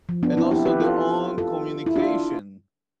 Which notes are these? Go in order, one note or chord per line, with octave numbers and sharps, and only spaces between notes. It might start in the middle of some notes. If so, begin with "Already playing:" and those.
F3
B3 D4
C4 E4
E4 G4
G4 B4
F4 A4
F4 A4
E4
D4 F4